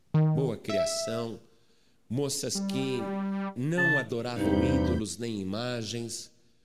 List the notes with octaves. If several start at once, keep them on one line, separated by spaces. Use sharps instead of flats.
D#3
E5
G3
C#3 A5
E2 G2 C3 C4 D#4 B5 G6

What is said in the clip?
Boa criação, moças que não adoravam ídolos nem imagens,